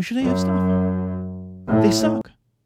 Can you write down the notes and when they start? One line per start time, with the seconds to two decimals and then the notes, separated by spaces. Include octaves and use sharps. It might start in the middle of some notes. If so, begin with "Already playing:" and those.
0.22 F#2
1.67 A2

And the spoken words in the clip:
should they have stuff? They suck.